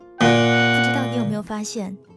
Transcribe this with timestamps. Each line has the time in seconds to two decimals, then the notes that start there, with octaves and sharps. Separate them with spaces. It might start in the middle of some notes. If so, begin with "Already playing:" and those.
0.21 A#2 F#5